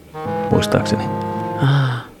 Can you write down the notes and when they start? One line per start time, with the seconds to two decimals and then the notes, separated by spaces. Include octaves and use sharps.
0.14 D#3
0.24 G#2 E3
0.51 D#3 G#3
0.77 G#2 F3
1.04 D#3
1.31 A2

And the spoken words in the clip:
muistaakseni. Ah,